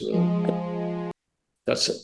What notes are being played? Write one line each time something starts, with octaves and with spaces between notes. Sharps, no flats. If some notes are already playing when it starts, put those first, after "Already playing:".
F3 G#3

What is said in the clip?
really. That's